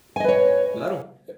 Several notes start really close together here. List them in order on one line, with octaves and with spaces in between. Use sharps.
G#5 D#5 B4 C#5